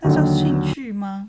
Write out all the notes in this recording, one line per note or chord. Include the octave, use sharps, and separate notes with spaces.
D#2 D3 F#3